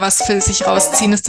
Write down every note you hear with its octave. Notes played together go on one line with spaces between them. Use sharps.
F#5
A4
C#5 F#5
D#3 D#4 D5 A#5
C4 F#4 D#5 G5 G#5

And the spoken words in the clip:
was für sich rausziehen, ist